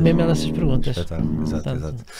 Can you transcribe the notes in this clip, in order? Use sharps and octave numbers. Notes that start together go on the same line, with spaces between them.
D#2 C#3
A1 D#2